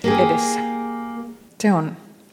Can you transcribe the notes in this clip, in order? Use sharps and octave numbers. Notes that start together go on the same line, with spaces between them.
A#3 G4 G#4